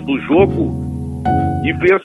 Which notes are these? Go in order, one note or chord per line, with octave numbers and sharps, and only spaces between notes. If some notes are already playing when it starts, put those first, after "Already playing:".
Already playing: D#2 D#3 F#3
E1 E2 C#3 F#3
F#1 E2 C#3 E3 F#5